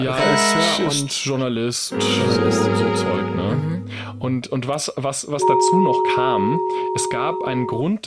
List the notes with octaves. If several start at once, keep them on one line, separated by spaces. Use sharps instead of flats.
G#3 A#4 E5 F#5 B5
G#2 F#3 B3 C4 G#4 A#4
F#4 G#4 A#5